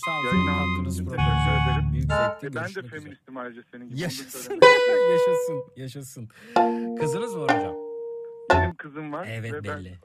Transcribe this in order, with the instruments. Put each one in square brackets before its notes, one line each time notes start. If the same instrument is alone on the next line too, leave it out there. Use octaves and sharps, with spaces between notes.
[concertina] C6 D#6
[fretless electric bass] F2 F#3
[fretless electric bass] A1 D2 [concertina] F#5 G#5 C#6
[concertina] G#3 A4 F6
[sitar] B4
[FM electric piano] A#3 [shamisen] F4 A5
[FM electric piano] A#4
[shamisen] D4 G5
[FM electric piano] F2 A6 [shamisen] F#3 E5 A5